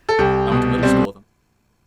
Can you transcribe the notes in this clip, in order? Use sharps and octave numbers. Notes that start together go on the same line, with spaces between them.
A4
C2 G4
B2
G3 C4